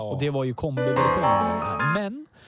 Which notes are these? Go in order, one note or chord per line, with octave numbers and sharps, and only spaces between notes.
D4 B4 D5
E2 C5 A#5 C6 C#6
D5 G5 G#5 A#5 C#6 E6
A3
D#6
C6 F6 G#6 A6 D#7